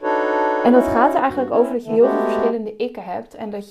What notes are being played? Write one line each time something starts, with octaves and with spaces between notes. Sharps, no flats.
D4 D#4 F#4 A4 B4 C#5
C#4 D#4 E4 F#4
G2 F#4
C4 C#4 E4
D3 E3 A3
G#3 A3 B3 F#4 G4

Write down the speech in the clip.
En dat gaat er eigenlijk over dat je heel veel verschillende ikken hebt en dat